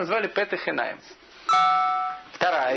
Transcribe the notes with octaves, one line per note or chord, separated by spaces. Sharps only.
F#5 D6 E6